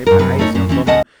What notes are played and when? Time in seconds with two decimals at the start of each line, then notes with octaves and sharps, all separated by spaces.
0.07 G2 A#4
0.19 F#2 C3 B4
0.39 A3 C#4 D#4 C#5
0.55 F#2 C#4 C5
0.69 E3 C4 C#4
0.87 D2 C#4 D#5 F#5 A5